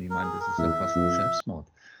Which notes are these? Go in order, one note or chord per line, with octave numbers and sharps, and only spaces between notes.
A#4
G#4
A#4
E2 E5
F2